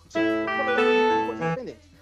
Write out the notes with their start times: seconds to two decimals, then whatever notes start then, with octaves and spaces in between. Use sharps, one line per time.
0.15 A2 E4
0.47 A2 G4
0.67 B4
0.78 B3 A4
1.10 A2
1.41 E3